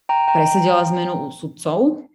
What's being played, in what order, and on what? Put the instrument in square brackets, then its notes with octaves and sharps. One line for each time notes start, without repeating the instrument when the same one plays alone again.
[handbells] G5 A#5
G5 A#5